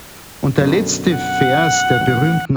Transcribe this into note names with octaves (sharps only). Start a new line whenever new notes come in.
F#2 B2 D3
F#5
D#1 A1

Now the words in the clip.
Und der letzte Vers der berühmten